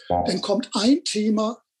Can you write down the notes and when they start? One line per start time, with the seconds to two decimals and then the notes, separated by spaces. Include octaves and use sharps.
0.10 F2